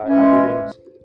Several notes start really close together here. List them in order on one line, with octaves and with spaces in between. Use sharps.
C#4 E3 G#3